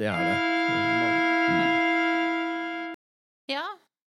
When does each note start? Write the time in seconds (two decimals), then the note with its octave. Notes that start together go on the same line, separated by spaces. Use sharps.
0.11 E4 F5